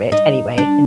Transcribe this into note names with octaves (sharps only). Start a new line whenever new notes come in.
D#4
D4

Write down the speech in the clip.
it anyway in